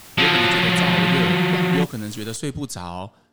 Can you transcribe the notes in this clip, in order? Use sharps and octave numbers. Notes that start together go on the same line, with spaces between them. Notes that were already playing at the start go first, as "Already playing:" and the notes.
F3 F#3